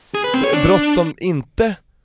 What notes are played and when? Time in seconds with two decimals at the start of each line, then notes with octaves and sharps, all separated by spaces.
0.15 G#4
0.24 B4
0.34 C4
0.43 C#5
0.53 D4